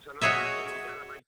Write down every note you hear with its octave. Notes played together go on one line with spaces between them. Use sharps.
F#4 G#4 C#5 D#5 E5